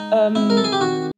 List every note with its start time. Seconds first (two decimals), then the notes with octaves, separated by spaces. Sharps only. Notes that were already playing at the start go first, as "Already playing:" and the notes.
Already playing: G#3 D#4
0.35 C4 E4
0.50 A#4
0.57 A4
0.64 G#4
0.73 G4
0.80 D#3 F#4